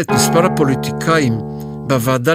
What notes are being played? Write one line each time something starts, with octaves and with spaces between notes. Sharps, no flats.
D2 G#4 D#6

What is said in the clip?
את מספר הפוליטיקאים בוועדה